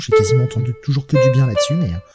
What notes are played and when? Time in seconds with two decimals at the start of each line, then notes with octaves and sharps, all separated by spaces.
0.12 A4
1.15 C5
1.57 D5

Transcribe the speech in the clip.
J'ai quasiment entendu toujours que du bien là-dessus, mais.